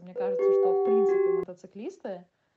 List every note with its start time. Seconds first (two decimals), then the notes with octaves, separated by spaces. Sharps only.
0.16 B4
0.39 G4
0.63 F#5
0.85 G4
1.09 F#4